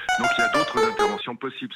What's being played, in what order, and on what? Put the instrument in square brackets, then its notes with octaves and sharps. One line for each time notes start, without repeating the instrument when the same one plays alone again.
[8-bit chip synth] F#5
F5
F5
D5
A4
G#4